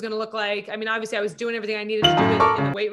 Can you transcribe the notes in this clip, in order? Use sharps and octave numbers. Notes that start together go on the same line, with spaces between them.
D#3 F4 F#7
F#2 A2
A4 A#4 C#6 D6
C#3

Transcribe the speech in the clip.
going to look like. I mean, obviously I was doing everything I needed to do in, in the weight